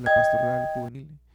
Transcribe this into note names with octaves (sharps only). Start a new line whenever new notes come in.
D#5 G5 G#6